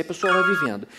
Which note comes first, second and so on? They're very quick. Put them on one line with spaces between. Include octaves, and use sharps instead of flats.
D#6 G#6 F6 C#6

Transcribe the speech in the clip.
E a pessoa vai vivendo.